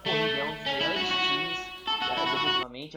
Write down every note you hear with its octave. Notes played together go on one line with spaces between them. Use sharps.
A3
C#4
E4
F#4
F#4
A4
F#4
E4
F#4
F#4
F#4